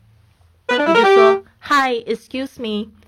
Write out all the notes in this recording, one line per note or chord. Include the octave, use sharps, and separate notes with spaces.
B4
D4
E4
A#4
G4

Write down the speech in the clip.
我就说：“Hi, excuse me,